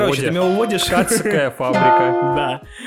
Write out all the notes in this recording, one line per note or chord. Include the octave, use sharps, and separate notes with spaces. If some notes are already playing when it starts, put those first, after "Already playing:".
F4
D4 F4 C5 D#5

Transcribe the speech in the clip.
Короче, ты меня уводишь... Ткацкая фабрика. Да,